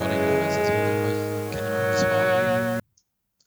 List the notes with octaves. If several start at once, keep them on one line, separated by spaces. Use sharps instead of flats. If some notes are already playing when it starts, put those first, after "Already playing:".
Already playing: F#2 C#3 E3 G#3
G#2 D#3
G#2 D#3 F#3
A#2